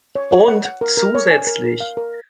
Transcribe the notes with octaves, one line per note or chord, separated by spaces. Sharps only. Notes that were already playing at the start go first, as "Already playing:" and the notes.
C#5
C#5
F#5
F#5
A#4
A#4
C#5
G#5
A#4
A#4
F5
A#4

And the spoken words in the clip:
und zusätzlich,